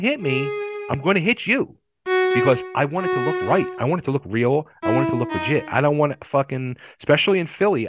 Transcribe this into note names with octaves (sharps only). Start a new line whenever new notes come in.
G#4
F#4
F#4
E4
D#4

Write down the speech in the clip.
hit me, I'm going to hit you because I want it to look right. I want it to look real. I want it to look legit. I don't want it fucking, especially in Philly,